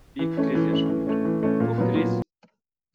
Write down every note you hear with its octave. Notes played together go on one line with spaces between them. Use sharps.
E3
A3 C#4
E3
A3 C#4
E3
A3 C#4
E3
A3 C#4
A#2
F#3 B3
A#2